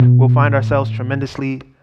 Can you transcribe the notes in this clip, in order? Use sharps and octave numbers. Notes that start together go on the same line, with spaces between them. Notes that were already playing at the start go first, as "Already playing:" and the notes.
Already playing: B2
A2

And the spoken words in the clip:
we'll find ourselves tremendously